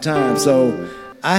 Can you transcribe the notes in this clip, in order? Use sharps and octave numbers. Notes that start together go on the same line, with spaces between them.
D3 G4
D3
D3
F3
D#3
F2